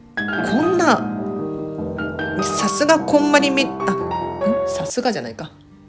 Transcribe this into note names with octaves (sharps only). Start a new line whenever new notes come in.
G#2 G#6
F6
G6
A#1
G6
A#1 D#6
A#1
G#2
G3
D#3
D#3
F1
F1 F6
D#3 G6
G3 D#6
D#6
G3 C#6
C3
C2
C2
C2
C2
C3 C#6
F2
A#5
F2
C#5